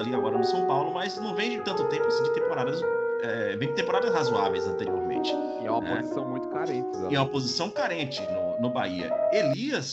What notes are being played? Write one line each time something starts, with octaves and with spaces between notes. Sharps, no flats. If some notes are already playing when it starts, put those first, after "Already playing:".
Already playing: G#4
G4
F#4
G#4
G#4
A4
A#4
A#4
B4
B4
A#4
A#4
B4
B4
A#4
A4
G4
F#4
D#4
D4
D#4
D#4
F4
F#4
G#4
D5
D#5
D#5
E5
D#5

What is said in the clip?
ali agora no São Paulo, mas não vem de tanto tempo assim de temporadas, é, vem de temporadas razoáveis anteriormente. E é uma É. posição muito carente. E é uma posição carente no, no Bahia. Elias,